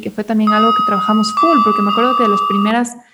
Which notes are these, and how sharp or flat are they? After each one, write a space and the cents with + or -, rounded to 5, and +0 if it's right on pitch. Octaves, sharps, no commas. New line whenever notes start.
D#6 +25
D6 -20
D#6 -25